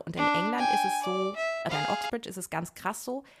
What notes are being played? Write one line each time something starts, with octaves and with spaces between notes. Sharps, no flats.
D4
G5 G#5
D5
E5
G#4 F5